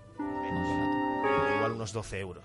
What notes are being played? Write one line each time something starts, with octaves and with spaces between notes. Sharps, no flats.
C4 D4 G4 A#5
C#4 G#4 C#5